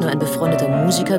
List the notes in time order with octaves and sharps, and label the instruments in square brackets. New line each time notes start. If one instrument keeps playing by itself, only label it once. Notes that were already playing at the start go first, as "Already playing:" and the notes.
Already playing: [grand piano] B2 G3 A#3 C#4 G#4
C#4
C3 D5 E5
A3 D#5 F5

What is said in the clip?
nur ein befreundeter Musiker